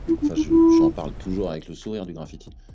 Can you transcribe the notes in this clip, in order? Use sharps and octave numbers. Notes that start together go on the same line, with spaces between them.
E4
D4
D#4
E4